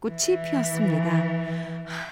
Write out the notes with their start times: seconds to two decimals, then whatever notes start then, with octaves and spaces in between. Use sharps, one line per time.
0.09 E3